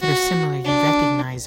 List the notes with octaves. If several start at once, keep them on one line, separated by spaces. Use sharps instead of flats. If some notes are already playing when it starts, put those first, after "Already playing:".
Already playing: F#4
D4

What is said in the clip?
that are similar you recognize